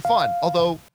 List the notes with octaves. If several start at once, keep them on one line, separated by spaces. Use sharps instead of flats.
F5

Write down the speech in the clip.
fun, although